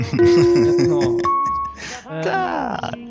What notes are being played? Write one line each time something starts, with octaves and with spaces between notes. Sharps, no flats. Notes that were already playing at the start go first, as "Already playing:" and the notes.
F4
C#6